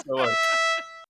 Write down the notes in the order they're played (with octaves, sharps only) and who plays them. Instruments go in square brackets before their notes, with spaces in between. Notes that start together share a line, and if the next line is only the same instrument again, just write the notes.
[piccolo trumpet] E5